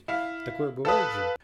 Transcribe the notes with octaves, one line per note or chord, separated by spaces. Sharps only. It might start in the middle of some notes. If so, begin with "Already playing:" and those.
E4 F5
A4 B4 F5 A5 D#6 E6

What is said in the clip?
Mm-hmm. Такое бывает же.